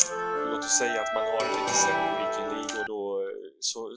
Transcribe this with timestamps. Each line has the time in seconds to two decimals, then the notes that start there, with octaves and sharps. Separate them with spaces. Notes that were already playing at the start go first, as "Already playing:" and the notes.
Already playing: F3 A3
0.10 A4
0.36 D4
0.62 G5
0.88 E5
1.14 A4
1.40 G3 D4
1.54 A3
1.65 E3 G3 G5
1.92 E5
2.18 A4
2.44 D4
2.69 G5